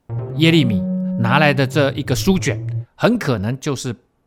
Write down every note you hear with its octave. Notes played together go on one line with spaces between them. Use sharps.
A#2
C3
D#3
F#3
C3
B2
C3
A#2
A2
F#2
G2
G#2
A2
A2
A#2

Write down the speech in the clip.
耶利米。拿来的这一个书卷，很可能就是